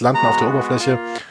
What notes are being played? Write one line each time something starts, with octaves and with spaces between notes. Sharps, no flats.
G#3 B3 F#4 A#5
A#3 F4